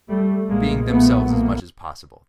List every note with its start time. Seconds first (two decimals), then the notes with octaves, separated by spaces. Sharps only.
0.09 G3 A3
0.49 B1 A#2 G#3 A#3
0.90 A3 B3
1.30 A#3